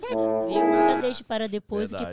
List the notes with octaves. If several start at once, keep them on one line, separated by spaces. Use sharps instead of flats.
A2
G#1 E4 G#4 G#5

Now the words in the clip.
Viu? Na- Nunca deixe para depois o que Verdade.